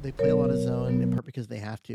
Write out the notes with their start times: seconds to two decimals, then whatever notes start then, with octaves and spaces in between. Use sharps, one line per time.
0.19 B2 F#3 B3 A#4 C#5
0.87 B2 F#3 B3